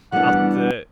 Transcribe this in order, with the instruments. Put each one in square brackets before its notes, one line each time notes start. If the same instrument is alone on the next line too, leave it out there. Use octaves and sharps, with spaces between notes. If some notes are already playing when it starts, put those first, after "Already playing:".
[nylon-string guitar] E3 G3 B3 D4 F#4 [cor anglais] F#5